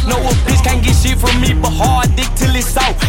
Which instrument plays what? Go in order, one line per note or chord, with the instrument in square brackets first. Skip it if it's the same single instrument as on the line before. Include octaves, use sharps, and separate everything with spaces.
[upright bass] D#2
[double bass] A#1
D#3